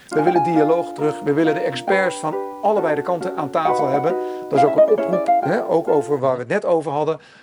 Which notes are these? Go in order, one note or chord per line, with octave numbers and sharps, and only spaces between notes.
D4 F4
G#5
G5
G#5
D4 F4 A4
D4 F4 A#4
D4 F4 A#4
D4 G4 B4 G5
D4 G4 B4
C#4 F#4 A4
C#4 F#4 A4
D#4 F#4 B4 F#5
F#5
F#5
D#4 F#4 B4
C#4 E4 G#4 F5
E5
D#5
D5
C#4 E4 G#4 C#5
D5
F5
F4 A4 G5
F4 A4